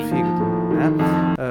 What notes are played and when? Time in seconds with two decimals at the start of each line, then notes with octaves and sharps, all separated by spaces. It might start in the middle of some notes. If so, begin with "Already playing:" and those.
Already playing: D#3 A#3
0.11 F3
0.40 A2
0.71 D#3
0.99 F2